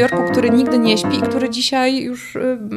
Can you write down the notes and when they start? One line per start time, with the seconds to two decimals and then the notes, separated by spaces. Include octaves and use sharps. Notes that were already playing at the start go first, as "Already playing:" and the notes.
Already playing: A#6
0.12 F3
0.30 G2
0.48 A#3
0.67 D#4
0.85 F3
1.04 G2
1.22 A#3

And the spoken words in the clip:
Jorku, który nigdy nie śpi i który dzisiaj już, e,